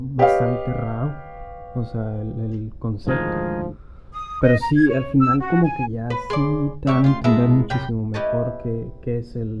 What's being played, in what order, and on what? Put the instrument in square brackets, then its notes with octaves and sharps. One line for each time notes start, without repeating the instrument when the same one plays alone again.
[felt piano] G4 B4 C#5 D#5 F5 G5
[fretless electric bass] D2 G#2 [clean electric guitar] D#3 G#3 D#4 [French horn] F3
[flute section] D#6
D#5
A#5
G#6
C#5
E6
F#4
G#5
[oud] B4
[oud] G#4 D5 [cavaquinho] C6
[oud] D2 G4 D5 [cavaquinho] E5 C#6
[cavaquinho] F4 C6
[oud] G#3 B3 E4 [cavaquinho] E5 A5 A#5
[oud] F#2 C3 [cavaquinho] G5 B5
[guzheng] E4 G4 B4 C#5 D#5 A5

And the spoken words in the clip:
bastante raro, o sea, el concepto pero sí, al final como que ya sí te van a entender muchísimo mejor qué, es